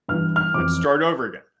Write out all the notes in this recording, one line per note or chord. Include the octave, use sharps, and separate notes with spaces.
G2 E3 F6
F6
F2 E3 D6